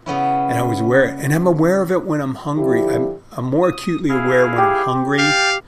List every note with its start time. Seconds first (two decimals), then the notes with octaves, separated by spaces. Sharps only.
0.06 C#3 B3 C#4 E4
2.57 D3 F3 E4 G4
3.63 D#6
4.09 E4 G#4 F5
4.58 G4
5.18 F5 G5 A5 F6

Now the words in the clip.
And I was aware, and I'm aware of it when I'm hungry. I'm, I'm more acutely aware when I'm hungry